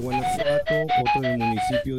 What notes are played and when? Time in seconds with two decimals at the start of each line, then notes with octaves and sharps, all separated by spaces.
0.11 G#5
0.21 F#5
0.38 E5
0.44 D5
0.66 E5
0.88 F#5
1.05 G#5
1.23 E5
1.40 G#5
1.56 F#5
1.72 D5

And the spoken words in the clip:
Guanajuato, otra en el municipio